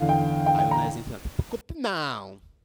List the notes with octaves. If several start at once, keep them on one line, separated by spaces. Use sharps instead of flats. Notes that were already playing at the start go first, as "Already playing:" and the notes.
Already playing: E2 D3 F5
G5
G5
G5
A#5